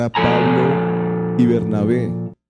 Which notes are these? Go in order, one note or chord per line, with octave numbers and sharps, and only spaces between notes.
A#2 F3 A4 G#5 A#5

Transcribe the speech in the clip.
a Pablo y Bernabé